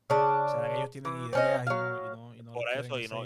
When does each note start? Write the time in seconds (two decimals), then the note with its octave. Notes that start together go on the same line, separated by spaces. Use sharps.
0.10 C#3 D4
1.05 E3
1.33 C4 C#4 D#5
1.67 F#3 F5